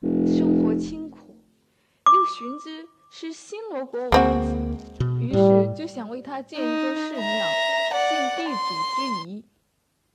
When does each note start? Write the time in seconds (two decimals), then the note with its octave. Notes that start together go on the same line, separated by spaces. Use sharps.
0.03 F1
2.06 D6
4.12 D2 G#3 A#3 C4 F#4
5.00 B2
5.33 A2 G3
6.57 D#4
7.15 E5 A#5
7.94 D5 F#5
8.49 C6